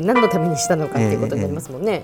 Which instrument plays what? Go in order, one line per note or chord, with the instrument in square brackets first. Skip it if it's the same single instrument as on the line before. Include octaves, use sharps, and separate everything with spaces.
[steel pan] A#4 B5 D6 [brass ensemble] F5
[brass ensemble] G4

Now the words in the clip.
何のためにしたのかっていうことになりますもんね。